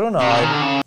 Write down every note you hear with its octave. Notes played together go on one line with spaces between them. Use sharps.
C3
C#3
D#3
D3
C#3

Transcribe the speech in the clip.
runāju